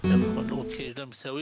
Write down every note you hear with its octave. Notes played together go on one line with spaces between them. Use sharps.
F#3
B3
A3